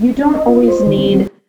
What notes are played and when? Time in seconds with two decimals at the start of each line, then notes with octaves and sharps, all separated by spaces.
0.19 C#4
0.34 D#5
0.48 F4
0.68 C5
0.87 D#3
0.98 C4
1.10 G3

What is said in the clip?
You don't always need